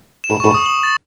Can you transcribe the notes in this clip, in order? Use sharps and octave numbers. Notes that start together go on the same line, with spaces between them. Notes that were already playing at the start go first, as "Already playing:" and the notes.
E7
C#6
D#6
F#7
A6